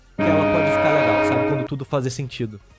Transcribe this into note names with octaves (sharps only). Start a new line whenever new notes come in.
G2 C#3 D#4